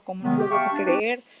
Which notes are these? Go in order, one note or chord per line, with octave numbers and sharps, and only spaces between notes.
C3 D#3 F#3 G#3 B3
G4
E5 F5 G5 A5 C#6
D4
C4 D4 D#4 F#4 G4 B4